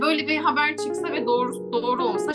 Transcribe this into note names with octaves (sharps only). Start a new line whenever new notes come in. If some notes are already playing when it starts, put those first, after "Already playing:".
Already playing: A#3 G#4
G#2
D4
G#4
F4
D4 F#4
B4
A#4
F#3
D4
F4
F#4
G#4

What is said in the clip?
böyle bir haber çıksa ve doğru doğru olsa